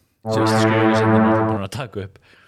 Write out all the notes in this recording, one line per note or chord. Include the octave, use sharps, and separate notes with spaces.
A2